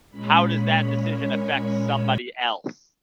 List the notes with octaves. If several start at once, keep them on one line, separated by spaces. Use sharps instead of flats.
A#2 G#3 C#4 B5
C#5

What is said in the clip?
how does that decision affect somebody else?